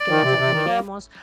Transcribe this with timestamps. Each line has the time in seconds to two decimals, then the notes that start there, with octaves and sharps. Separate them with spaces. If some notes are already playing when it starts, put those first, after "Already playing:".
Already playing: D5
0.09 D#3
0.23 C3
0.38 C3
0.52 D#3
0.66 A#3